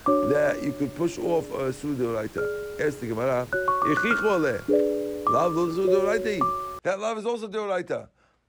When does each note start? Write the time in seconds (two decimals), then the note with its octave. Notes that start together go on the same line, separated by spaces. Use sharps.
0.06 D4 F#4 C#5 D6
1.23 D4 G#4 D5
2.38 G#4 D5 F6
3.53 F#4 C#5 F#6
3.68 C#6
3.82 D6
3.97 F#6
4.11 F6
4.68 D4 G#4 B4 D5
5.27 D6
5.85 F#4 C#5
6.41 D6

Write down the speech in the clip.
that you could push off a sudoraita. Ask the Gemara. Love lo sudoraita. That love is also deoraita.